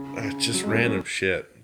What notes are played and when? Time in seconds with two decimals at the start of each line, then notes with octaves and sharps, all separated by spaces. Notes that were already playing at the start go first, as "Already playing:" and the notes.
Already playing: C#3
0.23 C#3
0.54 F#3
0.64 G#3
0.74 A#3
0.84 C#4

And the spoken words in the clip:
uh, just random shit.